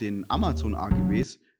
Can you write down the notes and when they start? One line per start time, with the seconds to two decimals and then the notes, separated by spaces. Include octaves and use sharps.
0.33 D#2
0.91 C#3 F#3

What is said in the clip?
den Amazon AGBs,